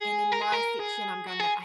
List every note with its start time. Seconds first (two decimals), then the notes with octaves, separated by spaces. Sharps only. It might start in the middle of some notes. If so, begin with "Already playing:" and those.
Already playing: G#4
0.32 A#4
0.42 G#4
0.53 A#4
0.80 G#4
1.27 F#4
1.40 G#4